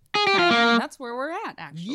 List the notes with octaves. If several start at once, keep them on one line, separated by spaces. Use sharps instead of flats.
G#4
G4
F4
A#3